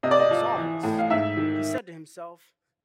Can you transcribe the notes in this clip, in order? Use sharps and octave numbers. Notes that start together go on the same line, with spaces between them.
C3 D#5
D5
D#5
F3
E3
A2
F5
G#2 E5
D#3